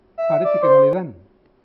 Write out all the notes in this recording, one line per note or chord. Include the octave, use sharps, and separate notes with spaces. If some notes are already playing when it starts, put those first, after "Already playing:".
E5
D5
C5